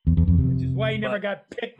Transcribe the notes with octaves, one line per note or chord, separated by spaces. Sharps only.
E2
E2
F2
C3